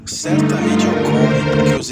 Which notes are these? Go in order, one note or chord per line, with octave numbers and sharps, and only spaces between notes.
G2 D3 A3 D#4
F4
D#2 D3 A3 A#4
C5